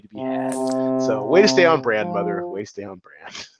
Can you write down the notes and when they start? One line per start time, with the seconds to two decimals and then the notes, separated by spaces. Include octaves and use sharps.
0.17 C3
0.53 C3
1.28 C3
2.01 F3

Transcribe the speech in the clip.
to be had. So, way to stay on brand, mother. Way to stay on brand.